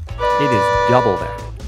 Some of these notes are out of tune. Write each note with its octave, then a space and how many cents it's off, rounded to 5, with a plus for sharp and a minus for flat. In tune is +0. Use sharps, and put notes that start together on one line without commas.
B4 -20 D5 +0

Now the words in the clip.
It is double that.